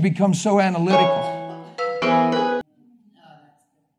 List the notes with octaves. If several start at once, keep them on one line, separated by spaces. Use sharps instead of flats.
E3 C#5 G#5
B4 F5 E6
E3 B3 E4 G#4 A#4 C5
G#4 B4